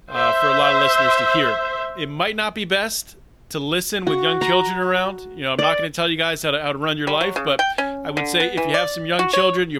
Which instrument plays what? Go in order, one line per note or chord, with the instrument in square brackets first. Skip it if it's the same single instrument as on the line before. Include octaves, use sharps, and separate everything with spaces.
[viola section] C5 E5
[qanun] F#4
A#5
D5
[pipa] G3
F#3
C#3
G5
C#4
D3
B3
E3
D5
F#4
C#5